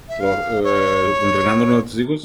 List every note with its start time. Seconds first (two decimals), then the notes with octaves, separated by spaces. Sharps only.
0.09 E5
0.20 F5
0.64 C#5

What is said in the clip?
Eh, ¿Entrenando uno de tus hijos?